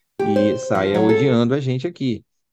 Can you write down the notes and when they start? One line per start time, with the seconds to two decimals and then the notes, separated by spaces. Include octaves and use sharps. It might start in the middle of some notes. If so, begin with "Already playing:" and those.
0.19 G4
0.36 C5
0.75 F3
0.94 F#3
1.09 A4